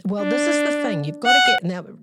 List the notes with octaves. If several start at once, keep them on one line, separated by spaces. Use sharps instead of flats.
D4
F#5